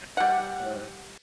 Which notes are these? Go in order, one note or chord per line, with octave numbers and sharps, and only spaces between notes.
G3 F#5